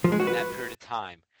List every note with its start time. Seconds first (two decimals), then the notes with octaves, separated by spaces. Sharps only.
0.04 F3
0.12 G#3
0.20 F#4
0.27 B4